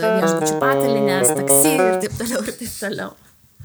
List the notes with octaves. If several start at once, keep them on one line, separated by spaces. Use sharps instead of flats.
A3
E3
D#3
C#3
B2
D#3
C#3
C#3
D#3
F#3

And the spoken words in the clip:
viešbučių patalinės, taksi ir taip toliau, ir taip toliau.